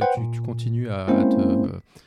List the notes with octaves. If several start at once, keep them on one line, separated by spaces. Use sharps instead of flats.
B4 C5 F#5 G5
A#2
G#3 A#3 C4 C#4 E4 C5